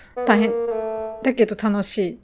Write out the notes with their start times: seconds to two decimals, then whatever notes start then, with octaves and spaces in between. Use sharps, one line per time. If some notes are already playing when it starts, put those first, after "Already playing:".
0.17 B3
0.26 A#3
0.68 A#3
0.72 A3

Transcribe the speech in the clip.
大変だけど楽しい。